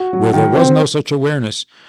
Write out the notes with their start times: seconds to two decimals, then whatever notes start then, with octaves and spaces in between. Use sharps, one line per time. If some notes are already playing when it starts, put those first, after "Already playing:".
Already playing: F#4
0.13 F#3
0.34 D#3
0.55 C4